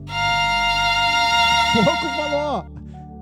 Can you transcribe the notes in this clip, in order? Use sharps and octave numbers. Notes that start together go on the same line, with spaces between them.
F5 A#5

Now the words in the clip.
O porco falou,